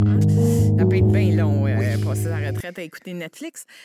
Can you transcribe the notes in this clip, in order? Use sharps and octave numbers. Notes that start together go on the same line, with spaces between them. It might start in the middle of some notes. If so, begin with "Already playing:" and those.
Already playing: G#2
D#3
A#3
G#2
F#3
G#2